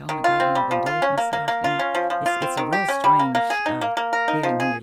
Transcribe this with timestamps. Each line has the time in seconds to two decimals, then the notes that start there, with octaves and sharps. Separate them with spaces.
0.09 D#3
0.24 F4
0.40 C4
0.55 G3
0.71 F3
0.86 F4
1.02 C#4
1.18 A#3
1.33 A#3
1.48 A#3
1.64 F4
1.79 C#4
1.95 F3
2.10 F3
2.26 F4
2.42 C4
2.57 D#3
2.73 G4
2.89 C#4
3.04 G3
3.19 A#3
3.35 A#3
3.50 G#4
3.66 D#4
3.81 A#3
3.97 A#3
4.13 A#4
4.28 D#4
4.43 F3
4.60 G#4